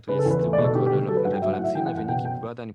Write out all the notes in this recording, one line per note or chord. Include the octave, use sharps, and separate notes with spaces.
C#3 B4
A4
E2
B4
A3
D5
B2
A4
D3 G4
G4
D2
G4
F#3 A4
B4
G2 F#5
G5
F#3 E5
F#5
A2
E5
E3 G5
F#5
F#2
F#5
B2 G5
G5